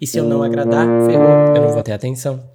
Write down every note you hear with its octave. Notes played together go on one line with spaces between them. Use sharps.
A#2
A#2
D3